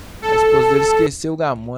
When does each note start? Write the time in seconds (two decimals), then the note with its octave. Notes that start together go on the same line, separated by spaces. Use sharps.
0.22 A4